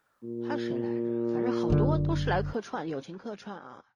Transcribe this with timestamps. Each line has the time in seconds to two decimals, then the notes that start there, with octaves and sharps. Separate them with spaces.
0.23 A#2
1.70 F#1 D3